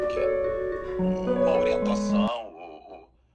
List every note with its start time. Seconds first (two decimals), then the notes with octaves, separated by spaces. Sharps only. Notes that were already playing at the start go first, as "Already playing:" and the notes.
Already playing: F#4 D5
0.16 A4 C#5
0.44 F#4
0.72 F#4
0.99 F#3
1.27 B3 B4
1.36 C#5
1.43 B4
1.54 A4
1.82 G#3
2.09 G#3